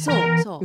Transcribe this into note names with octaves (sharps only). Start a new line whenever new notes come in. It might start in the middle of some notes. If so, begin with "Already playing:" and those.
E3 A#4
B3